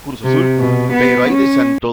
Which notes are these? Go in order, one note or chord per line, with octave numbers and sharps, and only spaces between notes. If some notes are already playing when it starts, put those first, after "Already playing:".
C3
B2
B3
C#4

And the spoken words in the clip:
Cruz Azul, pero ahí de Santo